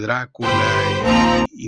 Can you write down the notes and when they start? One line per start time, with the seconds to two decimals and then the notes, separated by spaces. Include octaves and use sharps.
0.42 G1 G4 B4 C5 G5
1.04 A#1 D#2 F3 C4 A#5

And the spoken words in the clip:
Drácula y,